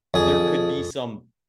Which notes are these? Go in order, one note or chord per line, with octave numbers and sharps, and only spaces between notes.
F2 G#4